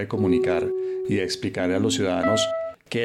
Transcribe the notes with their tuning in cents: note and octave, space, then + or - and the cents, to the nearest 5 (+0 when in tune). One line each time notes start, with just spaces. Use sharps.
F#4 +20
C4 +30
E5 -10